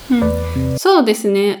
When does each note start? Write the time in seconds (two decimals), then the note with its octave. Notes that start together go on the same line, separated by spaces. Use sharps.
0.22 E2 B4 D5
0.56 C3